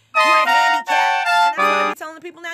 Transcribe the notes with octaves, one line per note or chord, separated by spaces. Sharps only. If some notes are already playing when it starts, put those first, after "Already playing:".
D#5 A5 C6 D#6
F5 F#5 A#5
C#5 F#5 G5 A5
F5 A5
G3 D4 G#4 D5 D#6